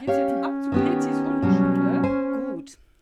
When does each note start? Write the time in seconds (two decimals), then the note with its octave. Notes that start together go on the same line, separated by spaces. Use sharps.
0.07 C#4 G4 C#5 F5
0.72 D#3 B3 G4
1.42 B2 F#3 G3
2.03 C5 G#5